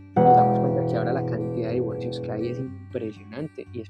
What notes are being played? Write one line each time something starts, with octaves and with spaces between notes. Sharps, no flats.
E1 F#5